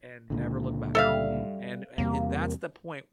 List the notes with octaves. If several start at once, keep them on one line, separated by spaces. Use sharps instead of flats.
C#2 A#2 D3
G3 A4 E5 F5
E2 C3 G3 A#3